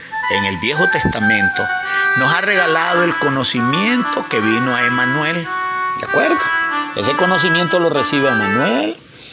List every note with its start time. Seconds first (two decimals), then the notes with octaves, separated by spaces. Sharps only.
0.12 A5
0.23 B5
0.33 A5
0.75 G5
0.90 A5
1.22 G5
1.37 G5
1.54 F#5
1.69 F#5
1.85 G4
2.52 G4
2.62 F#4
2.78 E4
2.94 D4
3.11 E4
3.57 F#4
3.72 D4
3.89 E4
4.04 D4
4.31 F#4
4.41 G4
4.51 F#4
4.67 E4
4.82 E4
5.45 F#4
6.08 G4
6.23 F#4
6.39 E4
6.71 D4
7.02 D4
7.18 E4
7.95 D4
8.12 E4
8.26 G4
8.43 A4
8.58 B4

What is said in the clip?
en el Viejo Testamento, nos ha regalado el conocimiento que vino a Emanuel. ¿De acuerdo? Ese conocimiento lo recibe Emanuel.